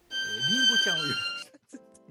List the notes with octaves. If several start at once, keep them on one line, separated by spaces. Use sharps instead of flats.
G6
G6
F6